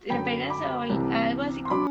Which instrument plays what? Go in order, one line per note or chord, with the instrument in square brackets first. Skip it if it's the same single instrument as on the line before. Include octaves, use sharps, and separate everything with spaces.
[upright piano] F#2 D3 F#3 G5 B5
B5 D6
C2 C3 E3
C6
B2 F#3 B5 D6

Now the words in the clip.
le pegas a, algo así como